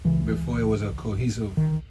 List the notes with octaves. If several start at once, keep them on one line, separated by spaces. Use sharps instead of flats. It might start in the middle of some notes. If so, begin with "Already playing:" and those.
C#2 C#3 E3
D#3